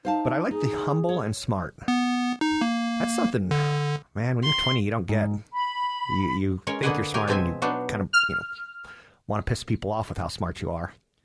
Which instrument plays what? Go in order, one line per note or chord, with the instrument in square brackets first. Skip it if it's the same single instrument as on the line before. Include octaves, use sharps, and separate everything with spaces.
[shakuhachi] D#4 [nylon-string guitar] C5 F5 A5
[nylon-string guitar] D#4 [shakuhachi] G#4
[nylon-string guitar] C#5
[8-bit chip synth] B3
D#4
A#3
D3
[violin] C6
[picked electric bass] G#2
[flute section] B5
[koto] G#3 C#4 A#4 C#5
D3 A#3 B4 D#5 F#5 G#5
G4 A#4 C#5 G#5
B2 F3 G#3 C4 E5 G#5
F#3 B3 D4 D#4
[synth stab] F6